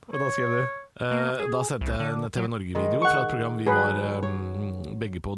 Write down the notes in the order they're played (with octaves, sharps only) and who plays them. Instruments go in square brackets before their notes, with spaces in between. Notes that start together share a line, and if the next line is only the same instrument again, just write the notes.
[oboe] C#5
[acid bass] A#3
G#4
C2
D3
F#3
[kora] D#3 G#3
[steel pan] F#5 C#6
[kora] F#3 [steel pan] G#4 B4
[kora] C#5